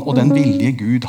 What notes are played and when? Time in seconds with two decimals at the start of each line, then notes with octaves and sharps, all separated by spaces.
0.07 C#4
0.12 B3
0.18 A3
0.24 D#3
0.30 C#4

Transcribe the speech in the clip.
og den vilje Gud